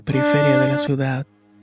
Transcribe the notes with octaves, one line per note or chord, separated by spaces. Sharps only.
D4